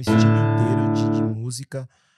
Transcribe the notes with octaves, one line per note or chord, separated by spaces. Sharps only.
A2 D3